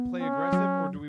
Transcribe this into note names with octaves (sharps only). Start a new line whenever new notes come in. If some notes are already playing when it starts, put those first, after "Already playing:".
Already playing: B3
C#4
F#3